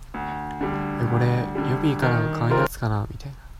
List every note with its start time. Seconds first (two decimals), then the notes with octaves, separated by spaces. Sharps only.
0.14 D2
0.61 D3 G3
1.07 D2
1.55 D3 G3
2.02 D#3
2.50 G3 C4 F4 A#4